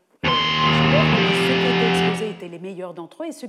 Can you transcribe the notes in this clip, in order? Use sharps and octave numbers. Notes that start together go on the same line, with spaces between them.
D#2 C6
F3 G4